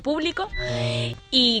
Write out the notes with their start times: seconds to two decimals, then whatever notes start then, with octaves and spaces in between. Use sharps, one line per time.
0.52 B2 B6
0.69 A#2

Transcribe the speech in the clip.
público. Y